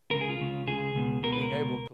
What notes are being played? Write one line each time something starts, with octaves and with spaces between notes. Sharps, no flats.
C#2 C#3 A#4
G#4
F4
C#2 C#3
C#2 C#3 G#4
C#2 B2
C#2 B2 A#4
B4
A#4
C#2 B2